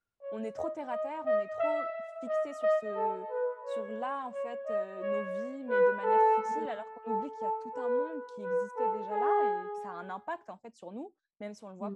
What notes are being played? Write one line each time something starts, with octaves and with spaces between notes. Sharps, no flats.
C#5
D#5
D#5
D#5
E5
D#5
D#5
A4
B4
C#5
C#5
D#5
C#5
B4
A4
A4
A4
B4
B4
A4
G#4